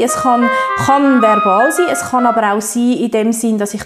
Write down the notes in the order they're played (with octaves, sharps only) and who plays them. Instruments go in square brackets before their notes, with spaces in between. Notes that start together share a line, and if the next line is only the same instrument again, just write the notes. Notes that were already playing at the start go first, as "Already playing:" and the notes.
[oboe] D#5
C5
G4
C#4
D#6
G#5
F5
E5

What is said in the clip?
Es kann, kann verbal sein, es kann aber auch sein in dem Sinn, dass ich